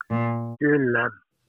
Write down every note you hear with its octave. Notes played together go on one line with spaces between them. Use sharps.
A#2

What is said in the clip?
Kyllä.